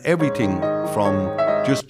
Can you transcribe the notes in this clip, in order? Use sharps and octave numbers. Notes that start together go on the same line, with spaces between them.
G#2 C#5
D#3
G#2 D#5
D#3
G#2 C#5
D#3
E5
G#2 D#5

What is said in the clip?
everything from just